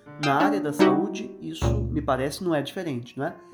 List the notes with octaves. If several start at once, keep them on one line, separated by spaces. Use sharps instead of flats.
F5 G5 D#6 E6
C#4 D4
G3 D#4 E4 F#4 G4
C#2 A#2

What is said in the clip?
Na área da saúde, isso me parece não é diferente, não é?